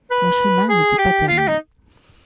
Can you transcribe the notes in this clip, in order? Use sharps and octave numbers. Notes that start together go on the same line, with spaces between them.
B4
G#4
G4
F4
G4
D#4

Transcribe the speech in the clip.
Mon chemin n'était pas terminé.